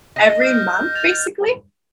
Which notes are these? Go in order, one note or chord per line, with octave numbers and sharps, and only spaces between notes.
D#5
F6 G6 A#6
A6 F7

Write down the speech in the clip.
every month, basically.